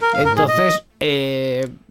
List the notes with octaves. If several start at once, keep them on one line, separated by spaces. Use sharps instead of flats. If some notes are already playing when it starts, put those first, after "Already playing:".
A#4
F5
A#4
G#4
D#5